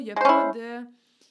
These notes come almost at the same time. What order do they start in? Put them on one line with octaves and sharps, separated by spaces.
G#3 C5 C#4 E4